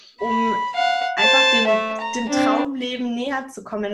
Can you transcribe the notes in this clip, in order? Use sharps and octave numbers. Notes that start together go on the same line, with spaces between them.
B5
F5 F#5
C5 A5
A3 E5
A#5
C4 D4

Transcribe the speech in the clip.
um einfach dem, dem Traumleben näher zu kommen?